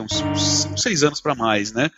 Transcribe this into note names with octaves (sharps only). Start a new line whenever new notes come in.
G2 D3 D#4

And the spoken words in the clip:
Uns 5, 6 anos para mais, né?